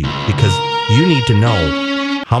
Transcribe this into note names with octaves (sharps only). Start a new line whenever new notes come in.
C#2
A#4
C#4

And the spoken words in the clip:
you because you need to know how